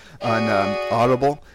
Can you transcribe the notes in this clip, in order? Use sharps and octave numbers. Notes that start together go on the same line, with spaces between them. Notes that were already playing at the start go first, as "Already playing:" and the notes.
F#4 G#4 D5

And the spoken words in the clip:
on um, Audible.